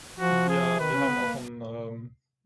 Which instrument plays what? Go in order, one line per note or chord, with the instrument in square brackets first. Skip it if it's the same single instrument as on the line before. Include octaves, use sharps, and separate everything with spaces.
[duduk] F3 [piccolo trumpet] F#4
[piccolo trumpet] G#4
[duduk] D#3 [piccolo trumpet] B4
[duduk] C#4
B3
A#3